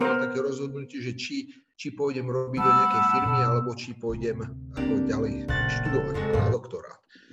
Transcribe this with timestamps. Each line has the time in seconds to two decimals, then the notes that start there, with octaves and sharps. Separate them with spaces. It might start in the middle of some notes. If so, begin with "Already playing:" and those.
0.01 B3 A#4 C5
2.57 G3 A3 B3 F#5 A5 B5 E6
3.22 G2 B2
4.09 D2 C3
4.77 C#2 A#3 C4 D4 G4
5.48 D1 A#1 C#3 F#6 A6
5.85 A4
6.14 F2 G#3 F#4
6.33 E2 G2 A#2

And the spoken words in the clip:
mal také rozhodnutie, že či, či pôjdem robiť do nejakej firmy, alebo či pôjdem ako ďalej študovať, ako na doktorát.